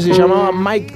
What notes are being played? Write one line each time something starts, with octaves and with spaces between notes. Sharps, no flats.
F#3